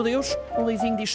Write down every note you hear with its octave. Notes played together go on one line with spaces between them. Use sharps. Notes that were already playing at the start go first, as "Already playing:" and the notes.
Already playing: G#4 A4
C#5
C5 D5
F5
D5 E5
E5 F#5